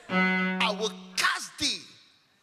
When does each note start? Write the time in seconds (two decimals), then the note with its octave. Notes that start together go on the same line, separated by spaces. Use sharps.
0.09 F#3